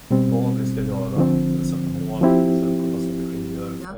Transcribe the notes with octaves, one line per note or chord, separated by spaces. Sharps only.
B2 G3 C4
D3 F3 C4
F3 C4 E4 G4